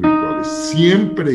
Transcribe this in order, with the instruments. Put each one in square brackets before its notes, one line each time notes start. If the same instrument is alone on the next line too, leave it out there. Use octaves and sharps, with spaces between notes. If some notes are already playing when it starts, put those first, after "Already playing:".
[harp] D#4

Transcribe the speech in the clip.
virtuales, siempre